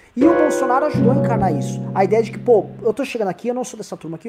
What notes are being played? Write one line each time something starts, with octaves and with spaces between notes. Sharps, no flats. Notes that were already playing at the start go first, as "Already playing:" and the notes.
D#4 F4 G4 B4 C#5
C3 F#3 G3 A#3 C#4